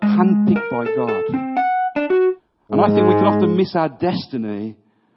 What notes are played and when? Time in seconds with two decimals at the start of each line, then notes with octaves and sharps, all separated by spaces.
0.03 G#3
0.56 A#4
0.86 A4
1.08 A4
1.34 C4
1.57 F#5
1.96 D4
2.10 F#4
2.72 G#2 G#3